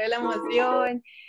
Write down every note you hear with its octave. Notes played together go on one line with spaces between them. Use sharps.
E4 F4 A4 B4 A#5 C#6
D#4 F4 A4
G#5 A5 C6
F4 A#4 C#5